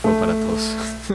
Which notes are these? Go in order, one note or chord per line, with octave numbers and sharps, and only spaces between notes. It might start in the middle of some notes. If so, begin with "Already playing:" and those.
A3